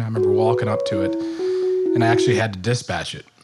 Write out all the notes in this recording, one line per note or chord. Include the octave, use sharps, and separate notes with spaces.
F#4
G#4
B4
C#5
E4
F#4
F#4
E4
F#4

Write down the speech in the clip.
I remember walking up to it, and I actually had to dispatch it.